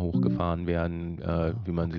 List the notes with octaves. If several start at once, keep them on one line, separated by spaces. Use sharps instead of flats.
B2 F#3 C4
D4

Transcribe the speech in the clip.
hochgefahren werden, äh, ah, wie man okay.